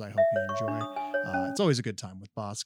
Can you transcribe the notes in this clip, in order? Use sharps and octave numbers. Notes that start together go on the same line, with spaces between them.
E5
C#5
C#6
D4
D#6
G#5
C#5
C#4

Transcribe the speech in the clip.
I hope you enjoy. Uh, it's always a good time with Bossk.